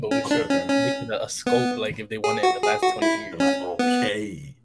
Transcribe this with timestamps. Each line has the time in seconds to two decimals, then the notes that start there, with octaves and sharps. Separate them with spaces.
0.11 C#4
0.31 D4
0.50 C#4
0.69 C#4
1.46 B3
2.24 G#4
2.43 F#4
2.63 G#4
2.83 F#4
3.02 E4
3.40 C#4
3.79 B3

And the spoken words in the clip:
But we Okay, should okay. make it a, a scope, like if they won it in the last twenty years. Like, okay.